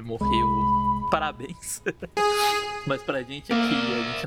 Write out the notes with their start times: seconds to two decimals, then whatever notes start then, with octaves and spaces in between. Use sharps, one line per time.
0.21 C2 G#3 B5
2.17 G#4
3.51 A#3 D5 E5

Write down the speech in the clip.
morreu parabéns. Mas pra gente aqui, a gente